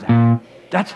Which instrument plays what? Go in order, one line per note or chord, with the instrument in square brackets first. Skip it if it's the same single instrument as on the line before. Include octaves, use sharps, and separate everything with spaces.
[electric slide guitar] A#2